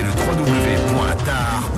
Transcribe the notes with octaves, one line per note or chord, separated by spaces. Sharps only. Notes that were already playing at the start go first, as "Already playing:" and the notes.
Already playing: A#3 D4
F3 C4 G4 A#4
C3 G3 C4 A#4
C3 A#3 G4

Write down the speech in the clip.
le www.tar.fr.